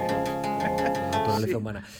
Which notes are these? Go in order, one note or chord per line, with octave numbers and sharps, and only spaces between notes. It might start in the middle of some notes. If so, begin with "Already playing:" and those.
Already playing: F3 G#3
C#3
C#3
G#3
F3
C#3
C#3
A3